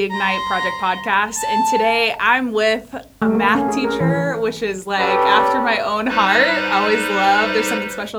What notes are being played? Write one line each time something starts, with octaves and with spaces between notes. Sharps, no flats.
A#5 C6
A5
A3
A#3
C#4
G#4
A#4
E3
C#4 G4 A4 B4 D5
G3 D#4 B4 C5 F#6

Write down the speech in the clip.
Ignite Project podcast. And today I'm with a math teacher, which is like after my own heart. I always love, there's something special